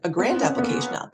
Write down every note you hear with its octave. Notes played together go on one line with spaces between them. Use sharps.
B3
C4
C#4
B3
A#3